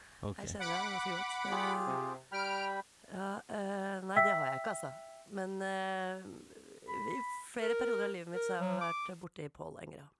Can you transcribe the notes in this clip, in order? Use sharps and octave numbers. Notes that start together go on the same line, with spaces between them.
F#5 B5 D6
F4 G4 G#4
C3
G3 G5 B5 F6 D7
E5 G5 E6 B6
B5
A#4
A#4
F#3
D6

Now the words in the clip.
Okay. Jeg kjenner han ganske godt. Eh, ja, eh, nei, det har jeg ikke, altså. Men eh, i flere perioder av livet mitt så har jeg vært borti Pål Enger, ja.